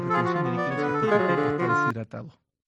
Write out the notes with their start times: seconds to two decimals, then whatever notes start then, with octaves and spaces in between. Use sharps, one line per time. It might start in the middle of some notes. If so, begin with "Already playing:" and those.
Already playing: F3
0.09 A4
0.13 F4 G#4
0.25 F#4
0.34 F4
0.44 B3
0.57 D5
0.70 C#5
0.76 D3
0.82 B4
0.93 A4
1.02 A3
1.07 G#3 F4 G#4
1.19 F#3
1.28 F3
1.37 D3
1.58 F3 F#4
1.68 D3 F4